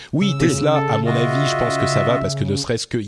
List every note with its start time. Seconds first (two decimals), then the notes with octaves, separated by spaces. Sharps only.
0.22 C#3 E6
0.74 A4
1.06 F4 F#4 D#5 E5